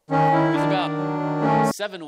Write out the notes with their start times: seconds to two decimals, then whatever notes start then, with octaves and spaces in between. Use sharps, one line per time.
0.11 D#3 C#4
0.32 D#3 E4
0.54 D#3 D4
0.77 D#3
0.98 F#3
1.20 D#3
1.42 A3 C#4